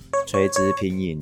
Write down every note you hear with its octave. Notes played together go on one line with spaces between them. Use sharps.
C#5
C#5
C#5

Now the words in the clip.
垂直品饮、啊。